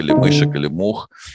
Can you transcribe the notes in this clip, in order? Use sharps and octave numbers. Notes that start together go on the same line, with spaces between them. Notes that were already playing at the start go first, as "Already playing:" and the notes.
D#4
C3
D3